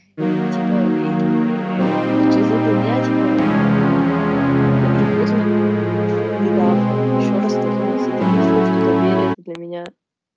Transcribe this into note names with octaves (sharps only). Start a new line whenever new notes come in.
D#3 F#3 A#3
A#2 G3 C4 D#4
E2 C3 F3 G#3 C#4
A2 F3 G#3
B2 G#3 C4
A2 F#3 A3 C#4 E4